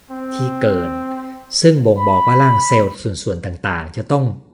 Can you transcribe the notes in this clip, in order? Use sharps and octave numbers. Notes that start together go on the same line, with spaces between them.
C4
B5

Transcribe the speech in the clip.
ที่เกินซึ่งบ่งบอกว่าร่างเซลล์ส่วนๆต่างๆ จะต้อง